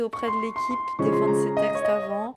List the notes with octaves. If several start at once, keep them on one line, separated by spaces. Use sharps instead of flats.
C#6
C6
C6
C6
C#3 F3 G#3 C#4 C#6
C6
A#5
D#5
C#5
D#5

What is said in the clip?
auprès de l'équipe défendre ses textes avant,